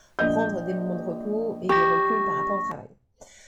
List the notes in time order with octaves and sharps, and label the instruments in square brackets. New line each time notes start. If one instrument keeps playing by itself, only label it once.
[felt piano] A#1 D#5 G6
[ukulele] G4 [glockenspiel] C#6 A#6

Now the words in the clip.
prendre des moments de repos et de recul par rapport au travail.